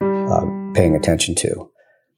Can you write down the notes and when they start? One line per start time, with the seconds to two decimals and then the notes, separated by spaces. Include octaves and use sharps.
0.01 G3